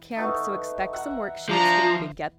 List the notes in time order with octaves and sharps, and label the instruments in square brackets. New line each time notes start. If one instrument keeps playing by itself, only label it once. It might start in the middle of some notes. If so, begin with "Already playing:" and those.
[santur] A3 B3 D#4
E5 F#5 A#5
[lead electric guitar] F3 [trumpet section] D4 A#5 [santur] E4